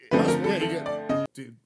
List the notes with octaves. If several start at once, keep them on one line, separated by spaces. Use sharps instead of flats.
D3 F3 A3 C4 B4
A#4
A4
A4
D5
C#3 D#5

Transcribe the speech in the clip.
Oh, yeah, you get dude.